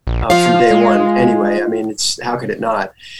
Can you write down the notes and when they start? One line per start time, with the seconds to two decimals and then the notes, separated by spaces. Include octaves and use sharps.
0.07 A#1
0.30 F3 F4 F5
0.71 G#3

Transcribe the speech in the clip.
uh, from day one. Anyway, I mean, it's how could it not?